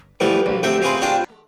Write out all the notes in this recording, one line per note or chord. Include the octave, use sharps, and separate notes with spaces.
B2 E3 F3 G3 A3 B3
A#1
C3 A3 C4 E5 F#5 G5
C4 F4 F#4 G#4 B4 C5
D4 F4 F#4 D5 G5 A5